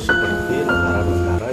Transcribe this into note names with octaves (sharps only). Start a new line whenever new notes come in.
F3 F#6
G#3
F3
F2 F6
F2
F3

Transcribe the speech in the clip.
seperti negara-negara